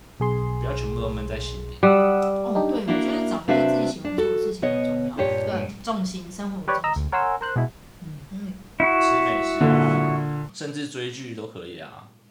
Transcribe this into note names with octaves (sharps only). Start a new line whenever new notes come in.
B1 G#4 C6
G3 F#5 D#6 E6
D4 D#4 G4
A#3 D4 E4 F#4
C3 D4 F#4 B4 E5 F5
D4
F#4 A4
B2 B3 C#5 D#5
G2 A#2 G4 C#5
G4 B4 C#5 D5
D#5 A#5 E6
D2
A#4 C#5 F#5 G#5 C6 E6
A#4 C5 F#6
B2 G#3 E4
E4 F#4
A#2 D3